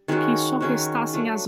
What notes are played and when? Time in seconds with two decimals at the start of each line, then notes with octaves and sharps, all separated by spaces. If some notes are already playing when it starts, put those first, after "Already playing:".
0.08 D#3 G#3 C#4 F#4
0.60 D#3 G#3 C#4 F#4
1.13 F#3 A3 D4 F4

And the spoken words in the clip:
que só restassem as